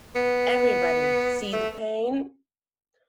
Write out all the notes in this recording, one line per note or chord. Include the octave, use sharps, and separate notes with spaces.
B3
A3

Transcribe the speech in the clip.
Everybody see the pain?